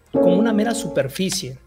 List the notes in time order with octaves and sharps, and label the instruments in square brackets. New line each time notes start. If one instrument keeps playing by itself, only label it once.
[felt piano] A#3 C#4 A4 C#5